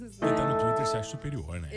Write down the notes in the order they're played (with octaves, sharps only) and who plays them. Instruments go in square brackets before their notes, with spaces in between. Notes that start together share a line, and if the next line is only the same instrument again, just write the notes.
[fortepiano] E3 A3 D#4 [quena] A4 [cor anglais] E5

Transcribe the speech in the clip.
Quem né? tá no Twitter se acha superior, né?